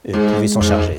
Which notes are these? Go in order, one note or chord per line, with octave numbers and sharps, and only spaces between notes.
G#2 G#3
G#3
F2 G#2